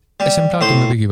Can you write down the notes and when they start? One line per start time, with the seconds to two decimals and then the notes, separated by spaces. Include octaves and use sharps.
0.20 G3
0.61 A2 C5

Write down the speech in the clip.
assembler, du kan vi jah.